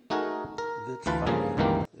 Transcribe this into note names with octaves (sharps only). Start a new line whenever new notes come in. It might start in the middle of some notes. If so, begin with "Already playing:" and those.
A3 D#4 F#4 G#4 A#4
A#4
D2 E3 F4 B4 A5
G2 C#3 F3 A#3 G#4
C#2 G2 D#3 E3 A#3 G4